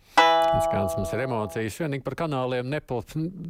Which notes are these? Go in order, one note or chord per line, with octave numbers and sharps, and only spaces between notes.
E3 B4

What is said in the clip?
Kādas mums ir emocijas, vienīgi par kanāliem nepilnīgi,